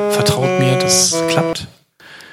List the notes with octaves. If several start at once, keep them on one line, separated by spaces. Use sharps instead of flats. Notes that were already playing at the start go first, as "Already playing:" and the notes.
Already playing: G#3
F#3
E3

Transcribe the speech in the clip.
Vertraut mir, das klappt.